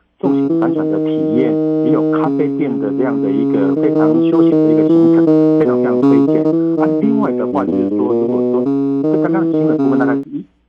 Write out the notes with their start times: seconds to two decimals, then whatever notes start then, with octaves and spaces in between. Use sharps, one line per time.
0.25 C#3
0.49 E3
0.75 D#3
2.26 C#3
3.76 D#3
3.95 D#3
4.14 E3
4.33 E3
4.52 D#3
4.89 E3
5.27 D#3
5.64 B2
6.02 C#3
6.27 D#3
6.45 D#3
6.52 E3
6.77 D#3
7.02 C#3
7.28 B2
7.53 G2
7.67 E2
7.72 G2
7.91 G#2
8.09 A#2
8.28 B2
8.66 C#3
9.04 D#3
9.28 E3
9.54 D#3
9.79 C#3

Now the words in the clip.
重型帆船的体验，也有咖啡店的这样的一个非常休闲的一个行程，非常非常推荐。啊，另外的话就是说，如果说这刚刚行的部分大概是一